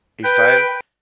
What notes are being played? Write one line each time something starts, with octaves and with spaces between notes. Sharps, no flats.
B4 G5